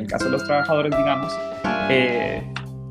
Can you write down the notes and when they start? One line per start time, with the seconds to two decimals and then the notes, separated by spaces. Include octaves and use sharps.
0.20 E4 C5 F6
0.92 E5 D6
1.64 G3 A#3 D4 F4 C#5 G#5